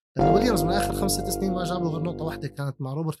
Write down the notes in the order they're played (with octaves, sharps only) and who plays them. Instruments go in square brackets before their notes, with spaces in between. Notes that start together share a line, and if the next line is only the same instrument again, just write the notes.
[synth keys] G1 F5